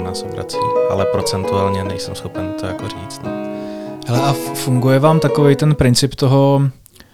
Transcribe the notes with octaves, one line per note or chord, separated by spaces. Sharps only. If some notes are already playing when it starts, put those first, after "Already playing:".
Already playing: G#3 B3 F#4 A#4
E3
C#4 G#4 B4
B4 D#5
D#3
B4 D#5
D#3
A#4 C#5
A#3 G#4 B4
C#4
D#4
C#4
D#3
C#4 D#4
C#3 D#4
C#4 E4
C#3
G#3 D#4 F#4
C#4
C#3
B3 E4 G#4
C#3
C#3
E3 A#4 C#5
A#4 C#5
B3